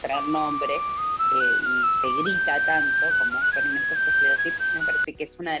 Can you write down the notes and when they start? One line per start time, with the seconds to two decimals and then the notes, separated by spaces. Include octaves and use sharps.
0.13 D#6
0.17 D6
0.98 D#6
1.19 E6
1.40 F#6
1.62 F#6
1.66 F6
1.83 E6
2.04 D6
2.26 G6
3.11 F#6
3.31 F6
3.42 F#6
3.53 G#6
3.56 G6
3.73 G#6
3.96 G6
4.38 G#6
4.60 G6
4.80 F#6